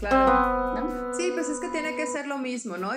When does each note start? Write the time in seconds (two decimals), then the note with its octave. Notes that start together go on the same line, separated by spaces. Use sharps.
0.11 C4
0.27 B3